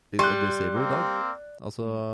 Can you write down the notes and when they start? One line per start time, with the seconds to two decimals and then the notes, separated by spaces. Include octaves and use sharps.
0.19 G3 C6 F#6
0.75 A#3 C4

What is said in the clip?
Det, og det ser vi jo i dag. Altså,